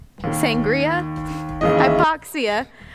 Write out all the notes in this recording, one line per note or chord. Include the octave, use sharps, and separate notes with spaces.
D#2 D#3
D#2 C#3 E3 D#5
E5